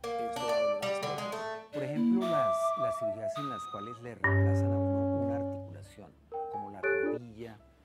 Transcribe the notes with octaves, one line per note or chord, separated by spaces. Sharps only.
A#3
D4
D5
G3
D3
G#3
A3
D4 D5
A#3 E4
E5 D6
D#6
G2 C#4
A#4 G5
G#5
G4 A4 C#5 F#6 A6 D7
D4 F4 A4 D5